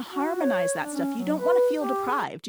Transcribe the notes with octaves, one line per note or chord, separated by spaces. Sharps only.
F#4
C#5
D4
C#4
F#3
B4
G4
G#4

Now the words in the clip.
harmonize that stuff. You don't want to feel deprived.